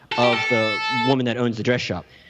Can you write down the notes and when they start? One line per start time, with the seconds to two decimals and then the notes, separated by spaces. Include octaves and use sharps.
0.12 A4
0.23 G4
0.32 A4